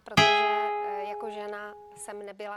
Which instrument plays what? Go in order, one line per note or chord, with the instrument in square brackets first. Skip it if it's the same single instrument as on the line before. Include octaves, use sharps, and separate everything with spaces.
[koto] G#4 E5 G5